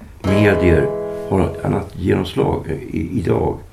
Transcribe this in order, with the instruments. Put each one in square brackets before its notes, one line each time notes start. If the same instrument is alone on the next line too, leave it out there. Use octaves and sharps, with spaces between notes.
[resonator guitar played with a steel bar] E3 G#3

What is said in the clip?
medier har ett annat genomslag i, idag